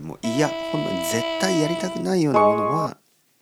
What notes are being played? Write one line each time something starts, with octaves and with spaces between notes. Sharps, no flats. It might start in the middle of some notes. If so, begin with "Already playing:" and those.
E4
G#3 C#6